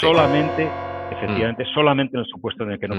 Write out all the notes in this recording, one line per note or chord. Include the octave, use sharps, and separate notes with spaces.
F#1 F4 B4 C#5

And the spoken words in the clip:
solamente efectivamente, mm. solamente en el supuesto en el que no mm.